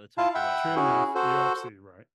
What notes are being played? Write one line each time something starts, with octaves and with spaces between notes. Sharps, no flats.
E4 F4 F5 A5
E5 F#5 G5 B5
C#4 E4 F#4 G#4
F#4 A4 C5